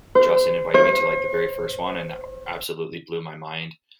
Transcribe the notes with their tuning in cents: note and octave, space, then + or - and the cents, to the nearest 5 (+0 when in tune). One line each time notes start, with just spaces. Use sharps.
C5 -30
C5 +45